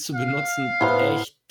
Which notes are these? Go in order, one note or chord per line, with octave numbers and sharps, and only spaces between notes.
F5
A2 B3 E4 C5 A#5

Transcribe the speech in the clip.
zu benutzen, echt